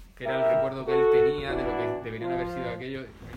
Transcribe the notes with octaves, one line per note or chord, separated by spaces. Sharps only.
E4 G4 A#4 E5
F#4 A4
E3 B3 D4 E4 F#4
F3 F4